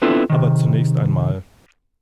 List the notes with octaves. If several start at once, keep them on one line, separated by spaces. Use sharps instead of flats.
B3 C4 D4 E4 F4 A4
C3 D#3